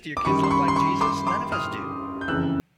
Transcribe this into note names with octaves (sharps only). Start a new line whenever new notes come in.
D6
F#2 D#3 G3 B5 C#6
C6
B5 C#6
C6
B5 C#6
C6 D6
C6 D6
D#6 F6
G6
F#1 F2 C#3 E3 E6 F#6